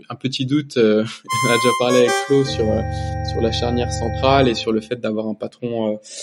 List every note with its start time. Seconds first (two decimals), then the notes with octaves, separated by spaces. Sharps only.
1.30 C6
1.88 C#5
2.07 G4
2.46 D#2 G#2 D3 C5 G5 A#6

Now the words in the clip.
Un petit doute, on a déjà parlé avec Flo sur sur la charnière centrale et sur le fait d'avoir un patron